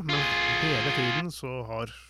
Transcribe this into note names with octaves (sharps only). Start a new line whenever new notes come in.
F4 G#4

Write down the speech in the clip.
Men hele tiden så har